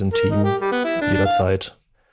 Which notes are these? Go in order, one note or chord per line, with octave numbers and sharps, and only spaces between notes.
A#4
D#4
G4
G3
B3
E4
D4
D4
F5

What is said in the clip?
im Team jederzeit.